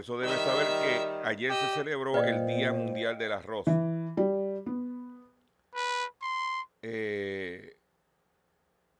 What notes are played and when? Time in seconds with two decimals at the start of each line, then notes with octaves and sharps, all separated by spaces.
0.23 D#3 G3 E5 E6
1.49 G4 D#5 E6
2.14 A#2 B4 C5 D5 D#5 F5 G5
3.67 E3
4.17 G3
4.66 B3
5.75 B4
6.22 C6